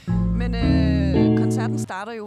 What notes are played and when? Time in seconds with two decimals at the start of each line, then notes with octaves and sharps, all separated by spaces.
0.08 A1 A2 F3
0.61 D#2 C#3 F3 C4 D#4
1.14 A#2 A3 D#4 F#4 A4